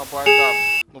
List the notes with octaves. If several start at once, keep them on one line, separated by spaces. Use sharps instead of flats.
G#4 C#7 E7 F7